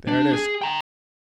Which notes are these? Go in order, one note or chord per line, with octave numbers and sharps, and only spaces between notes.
D4
G#4
G5 A#5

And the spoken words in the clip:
There it is.